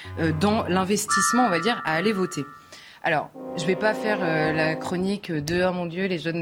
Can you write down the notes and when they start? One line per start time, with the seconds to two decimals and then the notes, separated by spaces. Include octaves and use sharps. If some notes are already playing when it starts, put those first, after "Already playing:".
0.04 F#2
0.27 D#1
0.52 G#4
1.08 D6 E6 F6 A6 A#6
3.36 G2 D#3 F#3 C4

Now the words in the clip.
euh, dans l'investissement, on va dire, à aller voter. Alors, je ne vais pas faire euh, la chronique de oh mon Dieu, les jeunes